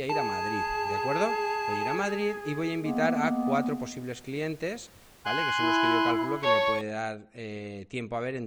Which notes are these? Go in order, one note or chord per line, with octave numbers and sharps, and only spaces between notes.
G#4 A5
G#3 A#3 B3
G#5 C6 F#6
E4
C#5 A5 C#6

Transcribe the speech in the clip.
a ir a Madrid, ¿de acuerdo? Voy a ir a Madrid y voy a invitar a cuatro posibles clientes, ¿vale? Que son los que yo calculo que me puede dar eh, tiempo a ver en